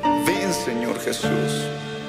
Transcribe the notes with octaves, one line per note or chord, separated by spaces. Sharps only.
D4 A#5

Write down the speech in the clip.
ven Señor Jesús.